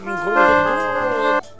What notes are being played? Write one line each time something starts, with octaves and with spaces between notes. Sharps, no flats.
F4
D4 C5
G#4
D4
D4